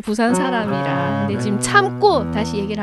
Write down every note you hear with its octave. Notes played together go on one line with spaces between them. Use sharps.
F#3
C#3
B2
E2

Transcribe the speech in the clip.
부산 사람이라. 근데 네. 지금 참고 다시 얘기를